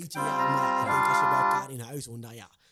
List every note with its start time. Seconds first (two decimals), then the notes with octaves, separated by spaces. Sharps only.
0.15 G3 C4 F4 G5
0.39 A#5
0.63 A#5
0.86 G3 D4 F4 F5